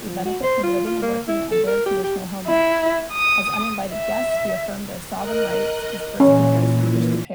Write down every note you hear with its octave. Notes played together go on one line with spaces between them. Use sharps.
F3
F#4
C5
F4
F4
A#3
E4
A4
A#4
G4
G4
E4
D#6
E5
A#4 D#5 F#6
A#2 E3 C#4